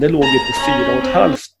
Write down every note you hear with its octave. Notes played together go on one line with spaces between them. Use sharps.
A#5
C#4
C4